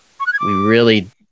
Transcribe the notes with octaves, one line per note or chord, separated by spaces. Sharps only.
C#6
F#6
G#6
D6